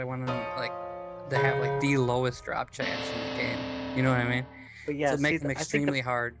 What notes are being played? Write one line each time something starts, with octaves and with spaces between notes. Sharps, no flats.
F3 C#4 D#5
C#3 F3 C#4 D#4
D#5
C4 D4 A4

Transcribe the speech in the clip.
I want them like to have like the lowest drop chance in the game. You know what I mean? But yeah, to make them extremely the- hard.